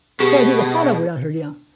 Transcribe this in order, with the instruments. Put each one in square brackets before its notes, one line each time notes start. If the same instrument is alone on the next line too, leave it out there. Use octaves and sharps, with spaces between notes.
[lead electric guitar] B2 [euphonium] G4 [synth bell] G#4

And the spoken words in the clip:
在这个发达国家是这样，